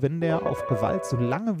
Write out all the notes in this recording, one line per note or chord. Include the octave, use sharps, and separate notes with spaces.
G4
C#5
B4
C#5
D5
E5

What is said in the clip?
wenn der auf Gewalt so lange